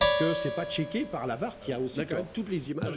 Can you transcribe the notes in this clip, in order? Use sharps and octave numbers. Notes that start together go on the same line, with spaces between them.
C#5 D5 B5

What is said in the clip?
que c'est pas checké par la VAR qui a aussi quand même toutes les Non, images.